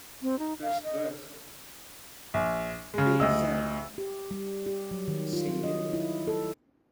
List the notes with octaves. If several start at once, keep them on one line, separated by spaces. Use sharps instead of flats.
C4
D#4
F5
D#5
A#1
C#3 G#3
D2 D#5 E6
G4
G3
G4
F#3
D#3
F4
F#3
D#5
E4
A4